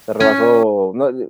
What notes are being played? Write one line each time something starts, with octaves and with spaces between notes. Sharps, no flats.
C#4